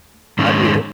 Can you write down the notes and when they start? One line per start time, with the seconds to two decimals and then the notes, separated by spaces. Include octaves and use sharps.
0.38 G#2 D#3 G#3 C#4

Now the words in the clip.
Así es.